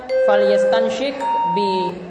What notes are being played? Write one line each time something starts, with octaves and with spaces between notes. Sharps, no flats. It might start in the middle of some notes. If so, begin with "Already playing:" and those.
C5
A#5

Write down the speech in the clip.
falyastanshik bi